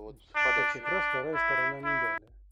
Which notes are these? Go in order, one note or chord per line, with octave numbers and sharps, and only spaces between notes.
D4
D4
E4
E4